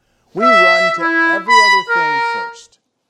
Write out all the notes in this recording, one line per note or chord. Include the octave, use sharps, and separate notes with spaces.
E5
E4
B5
A#4